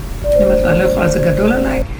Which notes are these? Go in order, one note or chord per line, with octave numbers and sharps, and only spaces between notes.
D5
A3 D4 F4 C5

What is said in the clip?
אני אומרת לו, אני לא יכולה, זה גדול עליי,